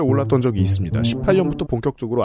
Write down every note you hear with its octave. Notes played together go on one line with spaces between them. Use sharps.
A2
G2
A2
A#2
C3
D3
D3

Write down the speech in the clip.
올랐던 적이 있습니다. 18년부터 본격적으로